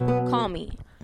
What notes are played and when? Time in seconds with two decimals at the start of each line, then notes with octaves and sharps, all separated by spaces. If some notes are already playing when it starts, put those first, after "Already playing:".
Already playing: B2 F#3
0.08 B3